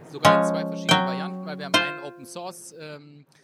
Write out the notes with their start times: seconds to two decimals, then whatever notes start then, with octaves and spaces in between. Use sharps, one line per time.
0.25 F3 G#3 C#4
0.89 F#3 G5
1.74 F4 C5